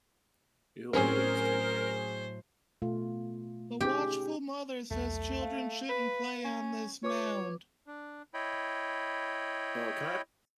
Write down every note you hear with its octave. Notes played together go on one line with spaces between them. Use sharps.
A2 F#3 C4 C#4 G#4 A#4 C5
B2 A3 F4
C#4 D#4 G4 G#4
B1 E2 A3
F5
B4
C#4
F4 B4 C#5 D6
D4
E4 C#5 D#5 G5 B5